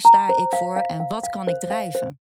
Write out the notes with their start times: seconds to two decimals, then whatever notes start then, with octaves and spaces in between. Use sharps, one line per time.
0.05 A#5
0.29 C5
0.53 F5
0.76 F5
1.00 F5
1.24 F5
1.47 C5
1.71 F5
1.95 C5